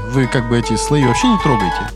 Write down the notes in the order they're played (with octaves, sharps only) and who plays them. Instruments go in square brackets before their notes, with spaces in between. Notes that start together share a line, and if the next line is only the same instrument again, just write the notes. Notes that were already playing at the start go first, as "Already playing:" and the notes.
Already playing: [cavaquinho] B4
D#4
A4
A4 G#5 B5
A5 C#6
A4 A5 C#6
G#5 B5
F#5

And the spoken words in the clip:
Вы как бы эти слои вообще не трогаете.